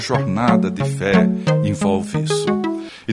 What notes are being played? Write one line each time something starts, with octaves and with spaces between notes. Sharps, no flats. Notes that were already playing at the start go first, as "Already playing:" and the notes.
C#3 C#5
F#3 A3
C#3
F#3 A3
D#3 C5
G#3
D#3
G#4
G#3 F#4
E4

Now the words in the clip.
jornada de fé envolve isso. E